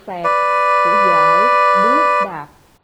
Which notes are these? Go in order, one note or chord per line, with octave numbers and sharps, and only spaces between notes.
B4 D5